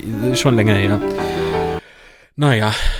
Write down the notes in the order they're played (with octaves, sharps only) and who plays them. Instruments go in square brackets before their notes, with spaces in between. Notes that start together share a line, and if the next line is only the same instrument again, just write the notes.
[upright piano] C#4
D4
F3 E4
G2 F4
D3 E4
G2 E4
G3 G4
E2 G4
E3 G4
E2 A4